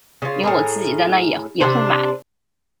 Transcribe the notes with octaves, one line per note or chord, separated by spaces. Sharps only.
C#3 F4
A2 G#4 A#4
C3 A#3 D4 C5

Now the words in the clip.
因为我自己在那也也会买。